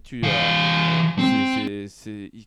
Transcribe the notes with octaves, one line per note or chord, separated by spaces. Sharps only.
E3 F5
C4